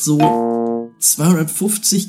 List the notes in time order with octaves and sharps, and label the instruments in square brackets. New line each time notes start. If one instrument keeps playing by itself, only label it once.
[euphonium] A#2 [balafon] F5 A5